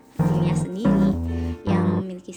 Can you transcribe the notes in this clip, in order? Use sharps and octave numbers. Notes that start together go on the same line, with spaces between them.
F#1 D#3 F3
A#1 E3 G3 C#4
E2
G2 F3